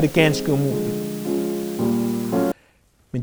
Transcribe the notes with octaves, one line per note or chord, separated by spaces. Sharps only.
G3 C4 D#4 G#4
D3 F3 G#3
F3 G#3 C#4 F4
A#2 G3 A#3
F#3 A3 C#4 F4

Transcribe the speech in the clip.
det ganske umuligt. Men